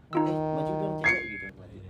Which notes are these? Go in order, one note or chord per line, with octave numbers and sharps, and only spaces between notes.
D#3 D#4 F4 E6
G#6 C7 C#7